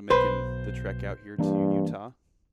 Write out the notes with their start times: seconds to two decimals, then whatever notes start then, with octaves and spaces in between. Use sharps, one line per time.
0.10 B1 B4 C5
1.38 G2 E3 A#3 D4